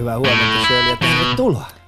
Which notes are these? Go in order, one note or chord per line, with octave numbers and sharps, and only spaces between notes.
A2
E4
B2